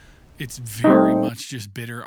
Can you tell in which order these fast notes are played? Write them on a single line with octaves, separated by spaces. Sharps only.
D#4 G3 C4 A3